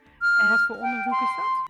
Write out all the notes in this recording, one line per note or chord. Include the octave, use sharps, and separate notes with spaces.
F6
G5
C6